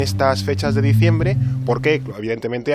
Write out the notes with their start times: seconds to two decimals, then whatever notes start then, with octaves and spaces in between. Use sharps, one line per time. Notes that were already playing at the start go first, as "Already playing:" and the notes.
Already playing: G2
0.64 A2
1.19 C3